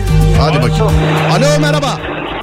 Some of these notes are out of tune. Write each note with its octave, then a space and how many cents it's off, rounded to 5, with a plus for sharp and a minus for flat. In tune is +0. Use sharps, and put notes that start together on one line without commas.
D#3 +5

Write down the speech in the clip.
Hadi bakayım. Alo merhaba.